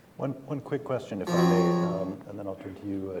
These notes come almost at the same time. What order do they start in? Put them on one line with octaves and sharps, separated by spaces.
F3 F2 F#3